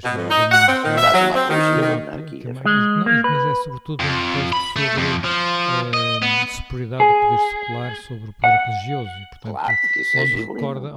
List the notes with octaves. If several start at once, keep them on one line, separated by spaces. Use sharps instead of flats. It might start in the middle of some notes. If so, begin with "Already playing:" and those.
B2
F2
D#4
F#5
C4
D#3
E5
F#3
C4
D#3
D#3
G#3
A#3
B4
F2
B5
A3
F2
F3
D#5
B3
G#4
F#5
B6